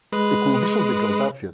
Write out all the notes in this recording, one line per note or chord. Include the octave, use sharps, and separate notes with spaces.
G#3 B4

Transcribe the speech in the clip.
екологична деградация.